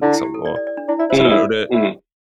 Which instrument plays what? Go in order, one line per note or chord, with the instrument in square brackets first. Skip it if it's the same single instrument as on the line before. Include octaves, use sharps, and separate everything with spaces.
[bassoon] D3 [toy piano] E4
[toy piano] E4
G4
A4
D5
D5
D5
D4
[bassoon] D4 [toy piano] E4
[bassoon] E4 [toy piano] D5
[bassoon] E4 [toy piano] C5
[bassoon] E4 [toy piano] E5
[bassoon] E4 [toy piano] D5
[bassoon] E4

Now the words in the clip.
Liksom? Och, mm. och det, mm.